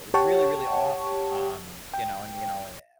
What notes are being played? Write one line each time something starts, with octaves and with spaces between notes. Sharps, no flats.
G4 C#5 F#5 G5 A5 C#6
G5